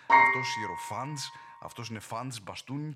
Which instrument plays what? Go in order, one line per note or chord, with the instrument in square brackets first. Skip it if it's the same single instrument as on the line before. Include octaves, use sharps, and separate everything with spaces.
[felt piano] A#5 C6 C#6 A#6 C7